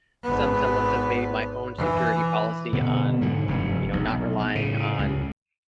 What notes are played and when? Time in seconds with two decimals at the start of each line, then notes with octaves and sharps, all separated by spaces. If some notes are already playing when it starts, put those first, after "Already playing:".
0.23 G#1 B3
1.77 E3
2.73 B2 D3 B3
3.21 G#2 D3 F#3
3.48 F1 G2 C3
3.93 B1
4.55 A2 C#3
4.99 C#2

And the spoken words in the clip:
some semblance of maybe my own security policy on, you know, not relying on